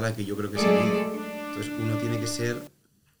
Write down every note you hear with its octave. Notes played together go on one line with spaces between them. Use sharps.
F#3 G#3 A3 G#4 A4 D5
D4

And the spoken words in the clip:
la que yo creo que se mide. Entonces, uno tiene que ser,